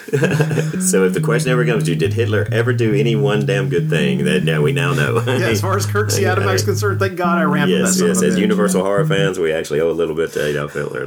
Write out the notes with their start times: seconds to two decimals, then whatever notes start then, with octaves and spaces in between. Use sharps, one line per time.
0.23 F#3
0.31 D#3
0.75 F#3
1.18 D#3
1.47 D#3
1.76 D#3
2.05 G#2
2.48 A#2
2.91 C#3
3.34 C#3
3.78 D#3
4.00 F#3
4.21 F#3
4.43 D#3
4.65 C#3
5.08 A#2
5.51 G#2
7.24 F#3
8.98 D#3
9.18 D#3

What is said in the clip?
So if the question ever comes to you, did Hitler ever do any one damn good thing? Then yeah, we now know. Yeah, as far as Kurt is concerned, thank God I ran that yes, yes. As bitch. Universal horror fans, we actually owe a little bit to Adolf Hitler.